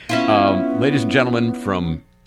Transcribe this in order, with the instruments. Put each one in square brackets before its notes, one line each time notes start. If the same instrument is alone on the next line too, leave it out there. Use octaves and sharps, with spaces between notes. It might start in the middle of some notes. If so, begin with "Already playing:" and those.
[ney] B3 [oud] C#4 E4 F4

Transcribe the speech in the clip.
Um, ladies and gentlemen from